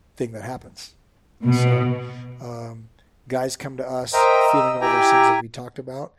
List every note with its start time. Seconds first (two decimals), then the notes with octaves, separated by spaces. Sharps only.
1.44 B2
4.13 A#4 C5 D#5 E5 G5 A#5
4.46 D#5 E6
4.81 E4 G4 G5 G#5 A#5